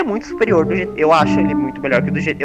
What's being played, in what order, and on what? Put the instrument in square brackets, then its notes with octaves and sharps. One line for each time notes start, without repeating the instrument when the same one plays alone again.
[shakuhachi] D4
F4
[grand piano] C2 B2 G3 [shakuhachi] F#4
[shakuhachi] A4
G#4
D4
[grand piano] C2 B2 G3 [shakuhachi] D4
[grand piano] F#2 D3 G3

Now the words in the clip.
é muito superior do GTA. Eu acho ele muito melhor que o do GTA.